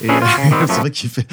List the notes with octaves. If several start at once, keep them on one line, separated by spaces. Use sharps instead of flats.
C#4 D4 E4 G#4 B4
F4 F#4
C#3
D#3 G3 B3 C4
F#2 F3 A3 B3